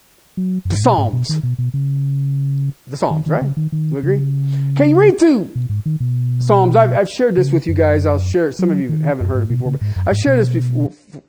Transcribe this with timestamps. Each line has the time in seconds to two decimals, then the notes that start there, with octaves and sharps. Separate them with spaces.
0.37 F#3
0.65 F#2
0.75 G#2
0.84 B2
0.98 G#2
1.13 B2
1.29 D#3
1.43 B2
1.58 B2
1.74 C#3
3.11 D#3
3.26 D#3
3.42 C#3
3.57 D#3
3.72 D#3
4.03 C#3
5.55 B2
5.69 G#2
5.86 D#3
6.00 B2
7.37 C#3
7.69 F#2
8.59 F#3
8.89 D#3
9.21 F#2
9.35 G#2
9.50 B2
9.66 C#3
9.81 G#2
9.96 F#2
10.11 G#2
10.27 B2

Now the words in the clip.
The Psalms. The Psalms, right? We agree? Can you read through Psalms? I've, I've shared this with you guys. I'll share Some of you haven't heard it before, but I've shared this before,